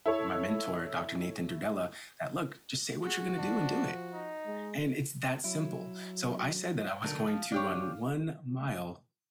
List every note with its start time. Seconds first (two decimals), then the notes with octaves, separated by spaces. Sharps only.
0.06 E4 A4 C#5
3.02 F#4 G#4
3.39 F3 D4
4.13 D#4
4.46 G#3
5.44 F#3 E4
7.02 D3 F#3 A3 A#4
7.27 F3 F5
7.52 D4 G4 C#5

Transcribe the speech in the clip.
my mentor, Dr. Nathan Durdella, that look, just say what you're going to do and do it. And it's that simple. So I said that I was going to run one mile